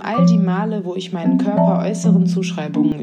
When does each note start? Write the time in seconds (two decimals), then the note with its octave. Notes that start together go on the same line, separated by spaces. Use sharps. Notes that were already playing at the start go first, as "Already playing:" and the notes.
0.14 F3 D6
1.23 F#3 B3 C4
1.56 F3 D5 E5 A5 A#5
2.04 F3 G#3
2.74 A#3 D4 D#4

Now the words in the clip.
all die Male, wo ich meinen Körper äußeren Zuschreibungen